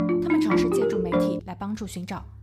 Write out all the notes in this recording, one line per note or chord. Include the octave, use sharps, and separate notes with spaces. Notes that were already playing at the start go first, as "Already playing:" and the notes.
Already playing: F3 A3 D4
F4
D#4
F3 A3 D4 F4
G4
A#4
A4
F3 A3 D4 C5